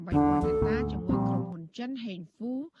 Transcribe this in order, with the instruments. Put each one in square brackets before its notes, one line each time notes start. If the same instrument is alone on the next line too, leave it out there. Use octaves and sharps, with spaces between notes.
[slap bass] E2 [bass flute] D3
[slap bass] D2 [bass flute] A4
[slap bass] D2 G#2
[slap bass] A#2 F3 C4 [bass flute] G3